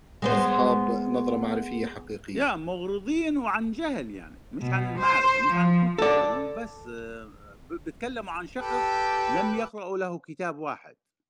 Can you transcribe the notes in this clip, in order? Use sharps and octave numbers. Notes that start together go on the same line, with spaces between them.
G#3 B3 C5
B2
C5
F3
A4 D5
G4 A4 B4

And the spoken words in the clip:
أصحاب نظرة معرفية حقيقية يا مغرضين وعن جهل يعني مش عن معرفة مش عن كتب يعني هم بس آه، بيتكلموا عن شخص لم يقرأوا له كتاب واحد